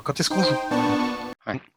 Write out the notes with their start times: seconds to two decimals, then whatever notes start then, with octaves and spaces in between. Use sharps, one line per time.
0.30 D#4 C5 G5
0.71 A#2 B3 D4 A5 C#6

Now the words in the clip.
quand est-ce qu'on joue? Bon. Ouais.